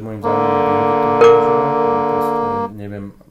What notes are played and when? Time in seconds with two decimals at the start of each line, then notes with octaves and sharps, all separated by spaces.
0.24 D3 A#3
1.21 A#4 D6